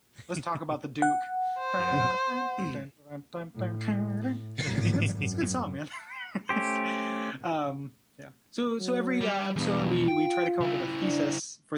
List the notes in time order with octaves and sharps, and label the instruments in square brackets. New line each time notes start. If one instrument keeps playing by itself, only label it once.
[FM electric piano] F#5
[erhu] C5
[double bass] A2
G#1 A2
F#2
[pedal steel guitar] A3 C#4 G4 C5
[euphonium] F#3
[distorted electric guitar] G3
[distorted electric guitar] E2 B2 [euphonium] G2
[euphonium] F4 [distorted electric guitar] G5
[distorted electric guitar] C#3 E4
[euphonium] D4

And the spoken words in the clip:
Let's talk about the Duke. Yeah. it's, it's a good song, man. um, yeah. So, so every uh, episode we we try to come up with a thesis for